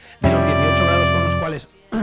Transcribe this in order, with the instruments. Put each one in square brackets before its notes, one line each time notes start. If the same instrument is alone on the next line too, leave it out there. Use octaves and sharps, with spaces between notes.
[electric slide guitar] F2 C3 F3 [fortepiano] G3 C#4 E4 [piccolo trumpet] D5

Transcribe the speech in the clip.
De los 18 grados con los cuales,